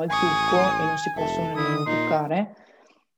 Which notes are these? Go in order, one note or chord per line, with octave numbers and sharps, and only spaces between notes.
A1 G#5 C#6 D#6
F1 A4 E5
D3 E4 D#6
A#2 D#4 C6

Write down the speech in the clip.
al tocco e non si possono nemmeno toccare.